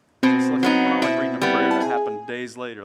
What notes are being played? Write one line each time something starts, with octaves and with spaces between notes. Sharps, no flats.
B2 C4 C5
F#3 B3 D#4
B2 E4 E5
G3 B3
A5
G#4 G#5